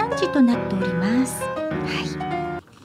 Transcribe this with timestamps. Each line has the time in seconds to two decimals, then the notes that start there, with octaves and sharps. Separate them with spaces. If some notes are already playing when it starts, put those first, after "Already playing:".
Already playing: E2 C#3 F#3
0.12 C#5
0.22 C5
0.52 E2 B2 G3
0.82 B4
1.41 C5
1.56 D#4 D#5
1.71 D#2 D3 F#3
2.20 F#5
2.31 F4 F5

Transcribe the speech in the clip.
時となっております。はい。